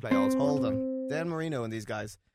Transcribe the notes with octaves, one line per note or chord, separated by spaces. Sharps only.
C4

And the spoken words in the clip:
Play all Hold on. Dan Marino and these guys,